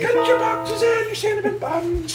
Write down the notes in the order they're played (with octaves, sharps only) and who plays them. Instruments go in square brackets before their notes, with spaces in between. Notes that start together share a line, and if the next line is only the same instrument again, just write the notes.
[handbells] E4 C5 E5 A5 A#5 D#6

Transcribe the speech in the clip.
Get your boxes in, your cinnamon buns.